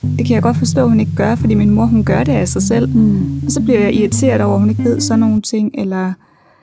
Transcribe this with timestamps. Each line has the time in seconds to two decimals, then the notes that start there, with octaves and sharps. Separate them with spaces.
0.03 G2 D3 B3
0.20 B3
0.37 F3
0.55 E3
1.40 E2 C3
2.07 D#3
2.25 D3
2.58 G3
2.75 E2 C#3 C4
2.98 D4
3.20 C#4
3.43 D4
3.60 A3
3.78 A#3
3.95 A#3
4.11 G#2 A#3
4.79 C4
4.97 D4
5.13 C#4